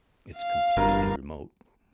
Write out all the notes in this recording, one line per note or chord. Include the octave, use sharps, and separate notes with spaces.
F5
G1 G2 A#4